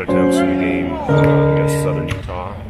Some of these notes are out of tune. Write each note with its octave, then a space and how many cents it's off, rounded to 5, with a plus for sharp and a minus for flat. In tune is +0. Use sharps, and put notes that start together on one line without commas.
F#3 -15 C#4 +20 C5 +0
D3 -40 A#4 +0 D#5 -20